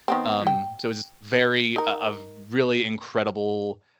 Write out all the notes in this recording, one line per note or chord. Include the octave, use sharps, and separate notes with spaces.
D#3 B3 C4
G5
D#4 A#4